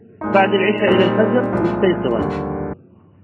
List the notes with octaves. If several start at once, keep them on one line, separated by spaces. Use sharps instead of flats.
A#2 G#3 D#4
A#2 G3 C4 D#4
C2 A#2 F3 G#3
D#2 D3 G3